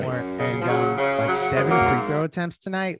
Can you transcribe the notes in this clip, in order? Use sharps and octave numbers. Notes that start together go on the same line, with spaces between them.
F#2
C#3
F3
C#3 F#3
C#3
C#3 F#3
F#3
F#2 F3 G#3
F#3 A#3
G#2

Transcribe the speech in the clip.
right. And um, like seven free throw attempts tonight.